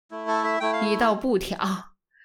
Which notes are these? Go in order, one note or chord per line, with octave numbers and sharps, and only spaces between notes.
A3 E4
A4
E5
A3 E4 G5
F5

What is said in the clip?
一道布条，